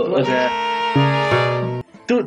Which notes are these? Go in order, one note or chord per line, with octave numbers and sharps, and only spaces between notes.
A3 A#4
C#3 G#4 D5
B2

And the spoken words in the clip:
Konosuba. ¿Tú o sea, tú,